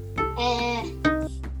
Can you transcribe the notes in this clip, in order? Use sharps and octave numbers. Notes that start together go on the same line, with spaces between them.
A4
D#4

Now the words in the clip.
え